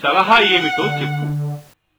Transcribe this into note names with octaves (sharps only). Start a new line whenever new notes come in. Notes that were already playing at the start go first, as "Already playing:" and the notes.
F#5
D3